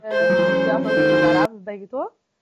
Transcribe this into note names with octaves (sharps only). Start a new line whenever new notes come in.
G#3 C5
E3
F#3
E3
C#4
C4
A3 C5
D#3
E3
D#3